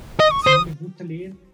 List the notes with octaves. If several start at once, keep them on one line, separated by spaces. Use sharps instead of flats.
D#5 D#6
C#6
C5 D#6